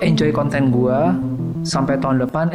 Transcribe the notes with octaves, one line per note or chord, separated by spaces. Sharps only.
A3
B2
A3
B2
A3
B2
C4
B2
E3
E3
E3
C4
C4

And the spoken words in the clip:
enjoy konten gue sampai tahun depan